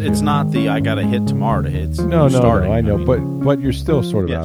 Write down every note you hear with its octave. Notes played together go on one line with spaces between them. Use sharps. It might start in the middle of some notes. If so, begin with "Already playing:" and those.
Already playing: G#2
G#3
D#3
C#4
G#2
G#3
C#3
D#2
D#2
F3
C#3
D#2
D#2
F3
C#3
C#4
C#2
F3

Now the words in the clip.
It's yeah. not the I got to hit tomorrow to hit. It's No, no, starting. no. I know, mean, but but you're still sort of Yes.